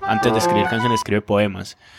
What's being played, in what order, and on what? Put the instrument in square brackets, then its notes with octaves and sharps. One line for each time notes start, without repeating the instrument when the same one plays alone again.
[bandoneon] G4
A2
F3
F#5
B5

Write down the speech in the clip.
Antes de escribir canciones, escribe poemas.